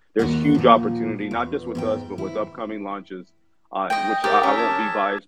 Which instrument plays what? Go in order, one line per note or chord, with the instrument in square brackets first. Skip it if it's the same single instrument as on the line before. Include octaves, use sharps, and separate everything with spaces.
[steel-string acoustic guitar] D#2 A#2 F#4 A#4 D5 F#5
A#2 F3
E2
G#2 B4 G5
E4
[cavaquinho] D#5 G5
[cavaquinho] G4 [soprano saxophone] A#4 [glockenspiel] D#6 F6 A6
[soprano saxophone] C#4 [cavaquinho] A#4 [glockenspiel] E6 B6
[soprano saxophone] A5 [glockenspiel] D6 G#6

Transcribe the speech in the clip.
there's huge opportunity, not just with us, but with upcoming launches, uh, which I, I, won't be biased